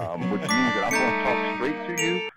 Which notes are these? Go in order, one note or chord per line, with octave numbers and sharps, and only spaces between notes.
F#3 B3
D4 D5 D6 B6
G3 A3 D#4 A#5 G6 C#7
A3
A#3
A4 D7 F7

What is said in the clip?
Um, which means that I'm going to talk straight to you.